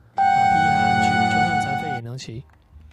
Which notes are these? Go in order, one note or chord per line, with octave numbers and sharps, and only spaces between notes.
F#2 A2 F#5 G5